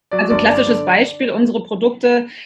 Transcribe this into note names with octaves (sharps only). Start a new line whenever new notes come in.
F#3 D5
G1 D5
G2 D5
D3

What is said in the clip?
Also ein klassisches Beispiel, unsere Produkte